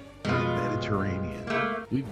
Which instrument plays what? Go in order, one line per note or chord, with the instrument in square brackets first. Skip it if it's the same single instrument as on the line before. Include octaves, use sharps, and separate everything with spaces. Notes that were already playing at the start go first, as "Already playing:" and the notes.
[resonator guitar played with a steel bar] B2 F4 [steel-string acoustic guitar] G#3
[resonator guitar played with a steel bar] A3 A#3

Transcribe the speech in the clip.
and the Mediterranean. We've